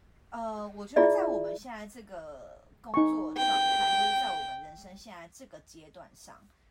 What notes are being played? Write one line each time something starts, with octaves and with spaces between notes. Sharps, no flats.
E4 F4 G#4 D5 E5
D#4 G#5 C#6
G5